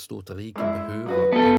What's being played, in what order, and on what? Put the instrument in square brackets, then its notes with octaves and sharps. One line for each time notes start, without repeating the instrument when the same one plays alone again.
[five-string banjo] G#3 E4 E5
F#3 F#4 B4
[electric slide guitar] B3 A4 [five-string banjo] A5